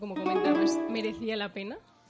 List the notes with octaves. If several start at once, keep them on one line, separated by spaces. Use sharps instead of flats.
D#4
F#4
G#4
D4
E4